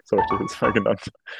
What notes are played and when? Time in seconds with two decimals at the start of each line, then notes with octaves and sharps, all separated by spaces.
0.18 A5
0.31 C#6
0.64 C#6